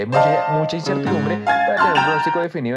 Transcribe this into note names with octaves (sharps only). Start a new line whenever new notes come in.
C5 D5 D#5 F5 A5
C#3
G#2
F5 G#5 G#6 A6
A5 C6 F6 F#6 A6
G5 A#5 G6 A6 E7 F7